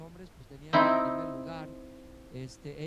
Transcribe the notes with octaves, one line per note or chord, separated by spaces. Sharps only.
C4 D#4 E4